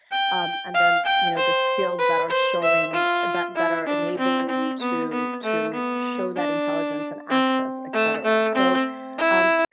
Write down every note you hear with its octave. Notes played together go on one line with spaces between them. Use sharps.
G5
F5
G5
C5
B4
C5
E5
F4
E4
D4
C4
C4
B3
B3
A3
B3
D4
C4
A3
A3
C4
E4